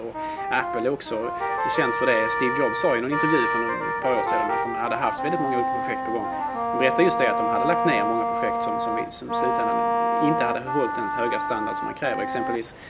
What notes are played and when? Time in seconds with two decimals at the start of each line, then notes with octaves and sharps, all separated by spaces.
0.14 D#4
0.37 G4
0.59 F4
1.05 D#4
1.22 F4
1.40 G4 A#4
1.49 D5
1.57 A4 C5
1.73 A#4 D5
3.11 A#4 D5
3.68 C5
3.80 A#4 D5
4.02 G4 A#4
4.15 G4
4.25 F4 A4
4.48 G4 A#4
4.65 G4
4.83 F4
4.99 D4
5.17 C4
6.23 F4
6.30 D#4
6.38 D4
6.46 C4
6.54 A#3
9.28 A#3
10.66 D4
12.02 C4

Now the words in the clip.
Och Apple är också känt för det. Steve Jobs sa i någon intervju för ett par år sedan att de hade haft väldigt många olika projekt på gång. De berättade just det att de hade lagt ner många projekt som, som, vi, som slutändan inte hade hållit den höga standard som man kräver. Exempelvis